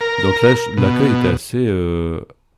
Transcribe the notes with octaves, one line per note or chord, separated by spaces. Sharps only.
A#4
B2